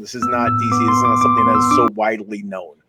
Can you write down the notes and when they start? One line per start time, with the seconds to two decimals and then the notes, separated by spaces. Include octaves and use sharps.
0.22 B3 E6
0.47 A2 E6
0.72 B3 D6
0.88 C6
0.97 B3
1.05 D6
1.21 B3 D6
1.38 C6
1.46 B3
1.55 E6
1.71 D4 D6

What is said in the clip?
This is not DC. This is not something that is so widely known.